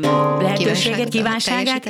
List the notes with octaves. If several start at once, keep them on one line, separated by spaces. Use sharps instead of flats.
D3 C4 G#4 A#4